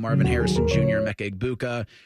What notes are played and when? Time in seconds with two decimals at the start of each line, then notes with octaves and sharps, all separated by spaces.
0.09 C#3 F#3
0.24 D#2 F#4
0.40 D#3 F#3 G#4
0.56 D#2 A#4
0.71 C#3 F3 C#5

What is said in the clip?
Marvin Harrison Jr., Emeka Egbuka,